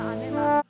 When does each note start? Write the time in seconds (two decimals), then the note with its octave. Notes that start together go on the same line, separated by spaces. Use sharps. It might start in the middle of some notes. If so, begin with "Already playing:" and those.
Already playing: A2 E3
0.28 D4